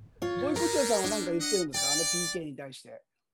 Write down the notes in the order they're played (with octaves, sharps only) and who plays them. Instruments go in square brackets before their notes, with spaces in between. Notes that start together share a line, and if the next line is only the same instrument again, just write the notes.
[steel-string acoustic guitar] F4 C#5
[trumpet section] G3 G#3 [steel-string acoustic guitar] A#4
[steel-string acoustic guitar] D4
[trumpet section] D#5 F#5
[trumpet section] D5 [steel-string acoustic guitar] G5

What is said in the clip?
ゴイコチアさんは何か言ってるんですか、あの PK に対して。